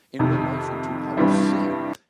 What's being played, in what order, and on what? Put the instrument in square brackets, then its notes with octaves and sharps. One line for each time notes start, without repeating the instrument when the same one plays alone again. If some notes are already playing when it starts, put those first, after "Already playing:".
[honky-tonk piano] F2 C3 D#3
G2 E3 G3 C4 E4